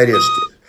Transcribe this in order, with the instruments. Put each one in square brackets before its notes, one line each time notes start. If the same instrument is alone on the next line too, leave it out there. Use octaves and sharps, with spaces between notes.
[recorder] D#6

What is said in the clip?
орешки.